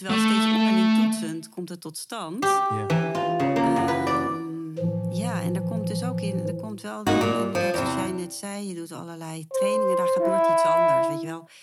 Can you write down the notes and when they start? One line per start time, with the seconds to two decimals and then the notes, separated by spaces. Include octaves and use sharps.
0.10 A3
2.42 G4
2.90 E3
3.15 F4
3.39 C#3
3.56 A#3
3.76 F#2
3.88 B4
4.07 D5
4.79 A2 E3 F3
7.07 A#3 D#4 F#4
7.21 A#2
7.55 F3
7.74 E2 C3
9.52 C5
10.21 E4